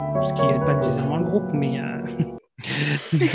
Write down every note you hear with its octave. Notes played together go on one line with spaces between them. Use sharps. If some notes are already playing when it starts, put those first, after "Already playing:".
Already playing: D2 D3 E5 G5 B5
F#3 C#5 E5
A#4 C#5
D2
B4
C#5
A#2 G4 B4
F#3
A#3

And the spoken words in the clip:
Ce qui n'est pas nécessairement le groupe, mais. Euh,